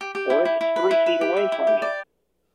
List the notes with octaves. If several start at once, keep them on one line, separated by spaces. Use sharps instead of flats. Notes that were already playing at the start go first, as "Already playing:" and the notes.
G4
G4
E4
E4
E4
B4
E4
B4
G4
E5
E4
G4
D5